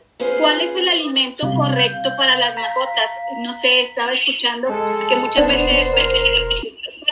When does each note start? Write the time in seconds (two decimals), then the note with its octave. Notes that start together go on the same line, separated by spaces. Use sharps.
0.20 C#4 F4 G#4 B4 C5
1.43 C3 G3 F5
1.78 G6
2.57 A#5 B6
4.69 G#3 A4
5.37 E1 B3 D4 C5
5.93 A#4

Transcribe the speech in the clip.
¿Cuál es el alimento correcto para las mascotas? No sé, estaba escuchando que muchas veces la